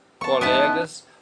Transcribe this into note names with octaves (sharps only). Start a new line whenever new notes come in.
B3 A5 C#6
B3 C#4 D#4 E4 A5